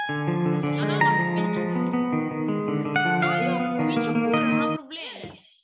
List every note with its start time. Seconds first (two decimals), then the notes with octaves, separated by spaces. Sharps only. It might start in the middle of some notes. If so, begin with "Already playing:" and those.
Already playing: G#5
0.09 D3
0.28 F3
0.46 D3
0.63 D3
0.83 G#3
1.00 F3 A#5
1.19 F3
1.38 G#3
1.57 F3
1.75 B3
1.93 B3
2.13 D#3
2.31 D#3
2.48 G#3
2.68 D3
2.85 D3
2.96 F#5
3.05 F3
3.22 F3 F5
3.41 B3
3.60 B3
3.79 D#3
3.97 A#3
4.15 A#3
4.33 D#3 D#5
4.52 D#3